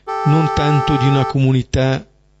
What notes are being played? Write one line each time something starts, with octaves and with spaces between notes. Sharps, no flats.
G4 A4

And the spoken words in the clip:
non tanto di una comunità,